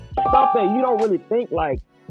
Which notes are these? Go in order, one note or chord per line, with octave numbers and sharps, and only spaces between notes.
G5
D6
G#5
G5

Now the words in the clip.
Stuff that you don't really think like